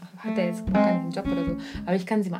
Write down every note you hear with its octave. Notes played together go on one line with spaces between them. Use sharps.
A3
F#3
G#3 C4
A3 C#4
A3
G#3